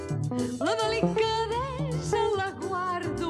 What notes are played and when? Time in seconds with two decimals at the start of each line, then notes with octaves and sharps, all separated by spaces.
0.10 D3
0.31 B3
0.61 E5
1.03 F3
1.16 A4
1.55 C2
1.79 D#3
2.13 G#4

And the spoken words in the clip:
la delicadesa la guardo